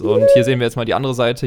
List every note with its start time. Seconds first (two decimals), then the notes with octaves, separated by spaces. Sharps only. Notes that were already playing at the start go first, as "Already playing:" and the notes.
0.03 E4
0.09 G#4
0.14 B4
0.20 C#5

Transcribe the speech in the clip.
Und hier sehen wir jetzt mal die andere Seite.